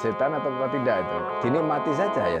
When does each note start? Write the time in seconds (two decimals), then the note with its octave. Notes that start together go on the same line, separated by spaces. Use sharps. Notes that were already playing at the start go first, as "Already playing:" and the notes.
Already playing: G#3 F#4 D#5
0.13 C5
0.36 C#4
0.59 D#5
0.82 F#4
1.05 C5
1.18 F#3
1.29 G#3 A3
1.44 F#3
1.51 C5
1.59 G#3
1.75 C4
1.98 E4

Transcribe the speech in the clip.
setan atau apa tidak itu dinikmati saja ya